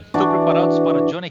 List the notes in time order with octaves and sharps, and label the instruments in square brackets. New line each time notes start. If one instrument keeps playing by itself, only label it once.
[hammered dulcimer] E3 D4 F#4 D5